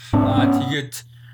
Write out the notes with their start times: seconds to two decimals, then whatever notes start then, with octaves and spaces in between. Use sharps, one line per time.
0.13 G#2 C4 D4
0.38 B3 C#4